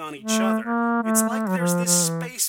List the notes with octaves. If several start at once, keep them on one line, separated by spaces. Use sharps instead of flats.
A3
A#3
A3
A3
F#3
F3
F3
E3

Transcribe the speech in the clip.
on each other, it's like there's this space